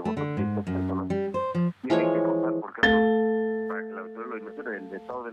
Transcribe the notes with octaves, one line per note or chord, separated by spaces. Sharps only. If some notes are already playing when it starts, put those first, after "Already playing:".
A3
D3
G#2
F#2
G3
C5
F3
E3 F3 G#3 C#5
A3 A4 F5 A6 G7